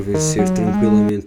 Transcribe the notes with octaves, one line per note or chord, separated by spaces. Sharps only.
D#3
F#3
F3
F#3
G#3